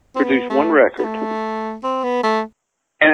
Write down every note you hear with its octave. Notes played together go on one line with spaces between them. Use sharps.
C4
B3
A3
B3
A3
C4
B3
A3